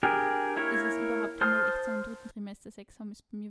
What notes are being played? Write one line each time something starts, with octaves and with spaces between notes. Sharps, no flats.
D4 G4 G#4 A#4
A#3 E4 A#4 C#5
C5 A5 C6 D#6 F6